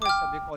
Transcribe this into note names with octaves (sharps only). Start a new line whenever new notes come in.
G5 D6 F6